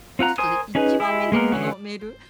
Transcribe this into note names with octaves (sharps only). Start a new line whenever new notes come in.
C4 F4 F#5 A#5
A#4 C5 G#5 D#6
C#4 D#4 G#4 B4
G#3 E4
G#3 A#3 B3 A#4
D3 E3 C#4 F#4